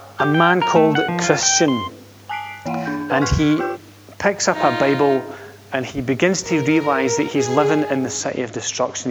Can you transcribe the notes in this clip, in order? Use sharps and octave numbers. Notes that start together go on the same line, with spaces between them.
G4
G5
A#4
A3
F#5
F3
F4
G5
C6
G#5 A5 F#6 B6 C7 D7
E3 A#3 F5 F#5
D4 G6
B4 F#5 G#5 C6
C6 C#6 F6 F#6 G#6 B6
F4 G4 G5 G6
D#4 F4
A#4
G#4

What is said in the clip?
a man called Christian. And he picks up a Bible and he begins to realize that he's living in the city of destruction.